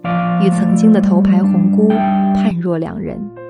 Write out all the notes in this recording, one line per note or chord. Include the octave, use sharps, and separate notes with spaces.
F3 D5 F5
A3
G3
D4
G3 E5 G5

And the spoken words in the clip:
与曾经的头牌红姑判若两人。